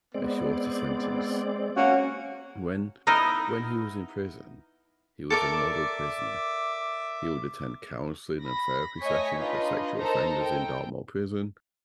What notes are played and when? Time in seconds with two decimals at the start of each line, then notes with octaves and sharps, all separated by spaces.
0.14 G#3 B3 C4 D5
1.76 A#3 C#4 F#4
3.07 B3 D#4 E4 A#4 D#5
5.30 A4 A#4 D5 E5 D6
8.41 B5 A#6
9.00 A3 C#5 D#5 G#5 C#6 B6
9.38 D4 D#4 F4 B4 D#5
9.98 D#4 A4 A#4 C5 A#5
10.41 G5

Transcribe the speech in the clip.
a shorter sentence. When when he was in prison, he was a model prisoner. He would attend counseling and therapy sessions for sexual offenders in Dartmoor prison.